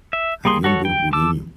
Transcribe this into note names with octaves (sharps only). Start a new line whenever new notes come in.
E5
G3 A#3 G#4 C6
F#4 A4 C#5
G5
A5 D6 E6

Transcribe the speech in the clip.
havia um burburinho.